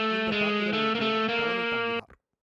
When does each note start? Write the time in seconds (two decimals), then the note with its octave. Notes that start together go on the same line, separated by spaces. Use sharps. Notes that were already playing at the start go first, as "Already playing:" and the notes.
Already playing: A3
0.32 G#3
0.73 A3
0.95 A#3
1.01 A3
1.29 A#3